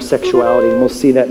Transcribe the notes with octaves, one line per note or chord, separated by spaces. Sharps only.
F#4
F4
C5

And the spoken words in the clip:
sexuality, and we'll see that